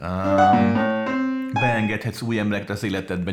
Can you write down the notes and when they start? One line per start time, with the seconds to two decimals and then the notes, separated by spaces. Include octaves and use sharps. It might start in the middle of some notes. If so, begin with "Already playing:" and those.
0.24 D4
0.38 F#5
0.53 A#2
0.75 A2
1.06 C4
1.56 G#5